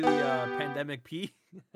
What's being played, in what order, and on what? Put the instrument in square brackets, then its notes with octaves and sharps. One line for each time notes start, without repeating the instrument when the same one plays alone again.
[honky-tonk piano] B3 G4